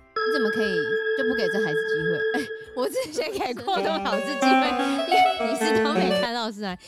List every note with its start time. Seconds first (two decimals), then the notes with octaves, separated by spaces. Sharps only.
0.16 A4 G#6
3.76 G3
4.12 C#5
4.42 C4
4.64 B3
4.79 C#4
4.98 E5
5.11 F#5
5.26 E5
5.40 A#3
5.60 A3
5.95 F#3
6.10 D5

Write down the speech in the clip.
你怎么可以就不给这孩子机会？哎、欸，我之前给过多老师机会？呀， 你是都没看到是吗？